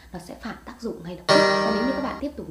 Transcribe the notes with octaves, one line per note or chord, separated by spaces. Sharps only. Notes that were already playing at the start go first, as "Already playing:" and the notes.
D#3 G3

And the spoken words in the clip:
Nó sẽ phản tác dụng ngay lập tức và nếu như các bạn tiếp tục